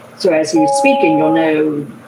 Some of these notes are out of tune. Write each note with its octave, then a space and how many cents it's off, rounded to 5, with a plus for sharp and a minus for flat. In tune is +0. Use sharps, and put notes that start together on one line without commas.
C#5 +0 G#5 +0